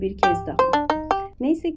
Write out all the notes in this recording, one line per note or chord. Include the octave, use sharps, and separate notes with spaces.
G4
C5
D4
D#4
G4